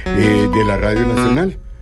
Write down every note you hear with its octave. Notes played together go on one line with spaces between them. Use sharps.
F#3
B3
B5
B4
B3
B2